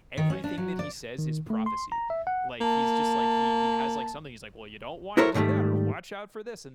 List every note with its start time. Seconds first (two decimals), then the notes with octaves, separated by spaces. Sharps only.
0.17 D#3
0.30 C#4
0.44 D4
0.58 F#3
0.79 D5
1.19 D#3
1.50 A3
1.66 C6
1.92 A#5
2.10 E5
2.27 F#5
2.61 A#3 A5
5.17 E4 F#4 A4 A#4 C5 C#5
5.34 G#2 D3 D#3 G3 A3